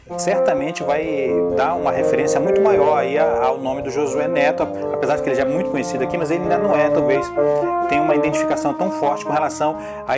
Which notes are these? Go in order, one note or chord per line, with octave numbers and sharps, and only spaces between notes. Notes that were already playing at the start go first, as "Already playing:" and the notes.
F3
C4
F3
F2
F2
F2
F2
F2
D#3
F2
G3
A#2
F3
A#2
F3
A#2
A#2
C4
F3
G2
D3
C4
C4
D3
F3
D3
D3
G#3
D3
D3
F4
D3
F4
F4
D3
D#4
D#4
D#4
G#3
D#4
D#4
G#3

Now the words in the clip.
certamente vai dar uma referência muito maior aí ao nome do Josué Neto, apesar de que ele já é muito conhecido aqui, mas ele ainda não é, talvez, tem uma identificação tão forte com relação a